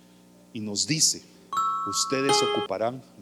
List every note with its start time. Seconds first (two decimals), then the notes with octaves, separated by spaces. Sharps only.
1.53 C#6 E6
2.29 G#4 G7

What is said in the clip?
y nos dice, ustedes ocuparán,